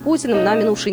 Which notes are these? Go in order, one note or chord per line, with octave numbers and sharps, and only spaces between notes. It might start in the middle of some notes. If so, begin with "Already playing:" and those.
Already playing: B2 G#3 C#4
B2 G#3 C#4 D#4 F4 A4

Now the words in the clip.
Путиным на минувшей